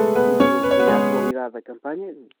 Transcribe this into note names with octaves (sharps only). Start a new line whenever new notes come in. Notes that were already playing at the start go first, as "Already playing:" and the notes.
Already playing: G#3 A3 G#4 A4 B4
B3 B4
C#4 C#5
B4
C#5
B3 B4
G#3 G#4